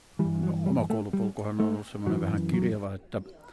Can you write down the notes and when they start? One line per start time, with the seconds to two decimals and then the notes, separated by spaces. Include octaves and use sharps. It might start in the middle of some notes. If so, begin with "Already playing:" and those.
0.19 E3 G3
0.24 G2
0.43 F#3
0.66 G3
0.90 A3
1.13 G3
1.60 A3
2.07 F#2 E3 F#3
2.54 F#3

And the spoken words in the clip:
No, oma koulupolkuhan on ollut semmoinen vähän kirjava, että